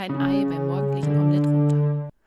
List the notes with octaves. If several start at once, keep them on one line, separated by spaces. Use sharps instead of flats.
C#3
D3